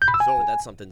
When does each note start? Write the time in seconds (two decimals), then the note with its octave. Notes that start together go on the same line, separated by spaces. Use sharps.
0.02 G6
0.08 B5
0.14 E6
0.20 G#5